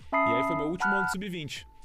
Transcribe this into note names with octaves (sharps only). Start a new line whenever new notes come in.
C#4 E5 A5 B5 D#6 C7
F#5 A5 B5 F6 F#6